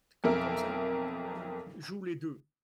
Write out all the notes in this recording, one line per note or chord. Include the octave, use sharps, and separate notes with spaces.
B1 F2 A#4 E5